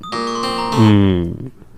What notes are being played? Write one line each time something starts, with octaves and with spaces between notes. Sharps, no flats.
D#6
A#2 C#6
C#6
C6
C4
A#5
A3